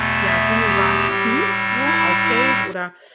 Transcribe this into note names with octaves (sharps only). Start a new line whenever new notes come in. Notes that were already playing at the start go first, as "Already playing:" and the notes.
Already playing: E2 B2 A3
E5
G4
A2 G3
E4
E4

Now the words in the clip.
ja Dinge waren erfüllt, so auch Geld oder